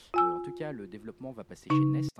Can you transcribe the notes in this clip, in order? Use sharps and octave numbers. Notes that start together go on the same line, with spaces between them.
F4 G#5 E6
C#3 D#4